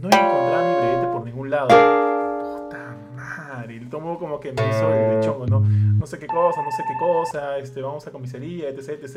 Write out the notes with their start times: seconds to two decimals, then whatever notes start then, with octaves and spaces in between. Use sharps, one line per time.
0.12 G3 F4 C#5 G5
1.69 D4 G#4 A#4 F5
4.57 A2 A3
5.48 G#2
6.29 A5